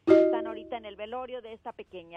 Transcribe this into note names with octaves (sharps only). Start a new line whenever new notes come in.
E4 F#4 G4 D#5